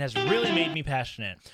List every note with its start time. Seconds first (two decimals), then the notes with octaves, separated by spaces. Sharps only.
0.16 G4
0.28 F4
0.45 F4
0.50 E4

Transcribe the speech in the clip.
has really made me passionate.